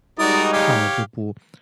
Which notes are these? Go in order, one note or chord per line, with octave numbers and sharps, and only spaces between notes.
G3 G#3 D#4 F#4 A#4 D5 D#6
G4 C#5 F5